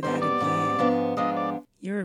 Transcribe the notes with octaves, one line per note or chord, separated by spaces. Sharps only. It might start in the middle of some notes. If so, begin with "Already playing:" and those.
G#2 G3 B3 C5
D5
G#2 G3 B3
G#2 F3 G#3 B3 D4
G#2 F3 G#3 B3 D4 D#5
D5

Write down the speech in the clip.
that again. Your